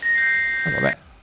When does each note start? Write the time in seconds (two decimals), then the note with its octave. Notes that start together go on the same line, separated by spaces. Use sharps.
0.02 A#6
0.15 G6 C7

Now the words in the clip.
Ah, vabbè,